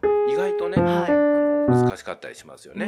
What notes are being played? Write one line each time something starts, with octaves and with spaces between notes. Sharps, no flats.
G#4
F3
D4
B2